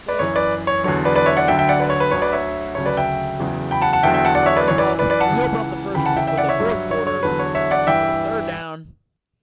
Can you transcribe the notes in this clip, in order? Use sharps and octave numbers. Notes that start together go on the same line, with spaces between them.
B4 D5
F#2 E3 C#5
B4 D5
C#5
E2 D3 F#3 C#5
B4 D5
B4 D5
C#5 E5
D5 F#5
D2 D3 F#3 E5 G5
E5 G5
D5 F#5
B4 D5
C#5
B4
D2 D3 F#3 C#5
B4 D5
C#5 E5
D2 C#3 F#3 C#5
B4 D5
E5 G5
E2 C#3 F#3
G5 B5
F#5 A5
F#5 A5
E2 D3 F#3 E5 G5
E5 G5
F#5 A5
D5 F#5
C#5 E5
B4 D5
F#2 E3 C#5
B4 D5
B4 D5
B4 D5
F#5 A5
C#2 C#3 E3
D2 C#3 E3 G5 B5
F#5 A5
E5 G5
E5 G5
D5 F#5
C#5 E5
G2 F#3
C#5
C#5
E2 D3 F#3 B4
C#5
C#5 E5
D5 F#5
G2 E3 E5 G5